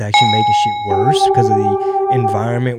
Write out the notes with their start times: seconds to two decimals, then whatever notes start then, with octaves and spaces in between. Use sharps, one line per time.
0.14 G#5
0.91 G4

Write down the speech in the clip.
actually making shit worse because of the environment